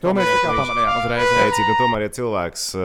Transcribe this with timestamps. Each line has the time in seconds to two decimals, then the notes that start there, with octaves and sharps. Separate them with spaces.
0.17 B4
0.49 D6
0.86 F5
1.17 B4
1.52 A#5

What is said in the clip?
To ka viņš- pamanījām uzreiz. jā. Ecīt, nu, tomēr, ja cilvēks